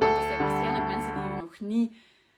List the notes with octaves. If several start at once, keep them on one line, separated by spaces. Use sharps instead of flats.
D2 A4
D3 G3
D2
D3 G3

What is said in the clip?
Want dat zijn waarschijnlijk mensen die je nog niet